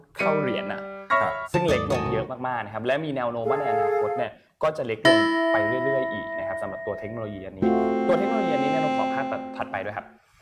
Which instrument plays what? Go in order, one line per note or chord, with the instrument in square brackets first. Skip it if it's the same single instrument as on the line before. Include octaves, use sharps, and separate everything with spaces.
[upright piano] G3 C#7 D#7
C#5 E5 B5 C#6 F6 A#6
[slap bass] D3 D#3 F3 [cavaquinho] A5
[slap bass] D#2 G#2 F#3 [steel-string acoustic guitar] A4 [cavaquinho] D5 D6 D#6
[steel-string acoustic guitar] D#3 F#4 [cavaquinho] A4 G#5 D#6
[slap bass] C2
[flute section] G#4 A4 F5
[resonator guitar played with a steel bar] E4 [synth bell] E5 A#6
[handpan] A3 F4 F#4 [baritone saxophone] C4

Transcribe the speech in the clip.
เท่าเหรียญอะครับซึ่งเล็กลงเยอะมากๆนะครับและมีแนวโน้มว่าในอนาคตเนี่ยก็จะเล็กลงไปเรื่อยๆอีกนะครับสำหรับตัวเทคโนโลยีอันนี้ตัวเทคโนโลยีอันนี้เนี่ยนนขอภาพตัดถัดไปด้วยครับ